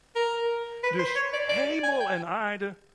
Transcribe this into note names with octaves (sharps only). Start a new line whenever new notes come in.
A#4
B4
C5
C#5
D5
D5
G#5
G5